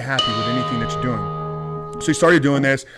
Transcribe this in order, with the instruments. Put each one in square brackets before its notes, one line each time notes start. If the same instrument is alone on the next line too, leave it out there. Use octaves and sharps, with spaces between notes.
[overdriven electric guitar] D#2 D#5 [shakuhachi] G#4 [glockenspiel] D#6 [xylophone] F#7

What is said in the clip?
happy with anything that you're doing. So he started doing this.